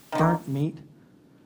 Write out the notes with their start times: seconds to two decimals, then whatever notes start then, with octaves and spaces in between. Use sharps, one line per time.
0.12 D#3
0.15 D3
0.18 A#3